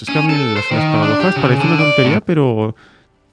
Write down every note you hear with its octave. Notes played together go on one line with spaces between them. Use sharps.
C#4
A4
C5
D#3
D4
G4
C#3
D3
D5
A2